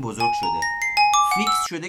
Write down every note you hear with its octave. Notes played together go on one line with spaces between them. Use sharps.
G#5
A#5
A#6
C7
G#5
D6
F#5
E6